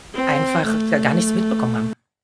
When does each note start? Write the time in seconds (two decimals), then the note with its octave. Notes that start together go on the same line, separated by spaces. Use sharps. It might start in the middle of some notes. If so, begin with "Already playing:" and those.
0.15 C4
0.65 A3